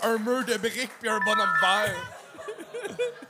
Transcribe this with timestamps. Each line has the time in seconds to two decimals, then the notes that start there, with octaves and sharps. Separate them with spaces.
1.10 B5
1.21 A6
1.33 E6
1.44 F6
1.55 A6